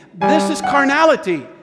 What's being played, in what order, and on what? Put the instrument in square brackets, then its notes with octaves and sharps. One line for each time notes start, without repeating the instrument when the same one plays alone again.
[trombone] G3 [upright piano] G#5
[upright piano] F#5